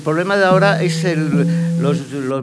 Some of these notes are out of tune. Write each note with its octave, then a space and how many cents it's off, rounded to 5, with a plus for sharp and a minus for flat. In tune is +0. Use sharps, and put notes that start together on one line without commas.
E3 -30
E3 +35